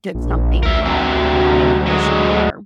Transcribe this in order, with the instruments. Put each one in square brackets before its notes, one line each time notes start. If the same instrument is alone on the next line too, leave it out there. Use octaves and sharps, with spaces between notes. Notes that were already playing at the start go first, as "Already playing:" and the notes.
[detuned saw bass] A#1
[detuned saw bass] D2 [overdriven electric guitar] A#4 E5
[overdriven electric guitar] C3 F#3
F#3 G#3